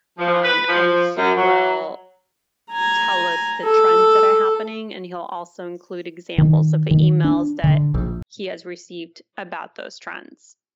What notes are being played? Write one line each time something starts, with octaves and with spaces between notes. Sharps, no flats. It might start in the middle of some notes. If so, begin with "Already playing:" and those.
F3
B4
F3
F#2
F#3
G#5 A#5
A4
D#3
D#3
D4
D3
A#1